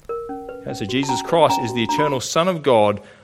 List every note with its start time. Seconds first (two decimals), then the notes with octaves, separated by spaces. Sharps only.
0.09 A#4
0.29 C#4
0.49 B4
0.69 C#4
0.89 F#4
1.03 A5
1.09 C#4 G#5 A#5
1.29 B4
1.49 C#4 G#5 A#5
1.69 F#4
1.89 D4 A#5
1.98 B5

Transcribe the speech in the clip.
Okay, so Jesus Christ is the eternal Son of God,